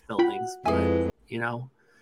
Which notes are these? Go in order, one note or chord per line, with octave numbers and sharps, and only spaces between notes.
F4 F#4 F#5 G5 B5
F2 G#3 E4 G#4 B4 E5 G#5